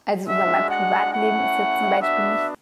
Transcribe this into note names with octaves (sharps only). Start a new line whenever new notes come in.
G#3 D4 F#4 E5
F#5
A3 C#4 E4 F#5
B3 D4 F#4 E5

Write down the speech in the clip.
Also über mein Privatleben ist jetzt zum Beispiel nicht